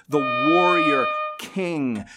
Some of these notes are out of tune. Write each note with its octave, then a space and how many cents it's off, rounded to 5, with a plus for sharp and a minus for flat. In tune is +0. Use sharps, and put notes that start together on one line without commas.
D#5 -30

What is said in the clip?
the warrior king